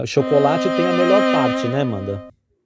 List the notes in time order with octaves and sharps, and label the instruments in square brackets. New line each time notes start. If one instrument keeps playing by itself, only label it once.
[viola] C4 D#5